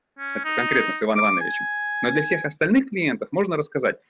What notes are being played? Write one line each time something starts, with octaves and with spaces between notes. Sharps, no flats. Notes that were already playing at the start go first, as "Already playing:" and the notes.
C#4
D#4
D6
G#5